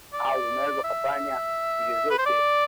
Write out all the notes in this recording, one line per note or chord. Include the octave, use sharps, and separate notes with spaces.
D5
E5
B4
C5
D5